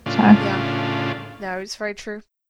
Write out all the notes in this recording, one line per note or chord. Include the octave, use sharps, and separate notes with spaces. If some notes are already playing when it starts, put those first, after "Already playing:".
A2 C#3 D4 F4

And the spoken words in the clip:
So, Yeah. No, it's very true.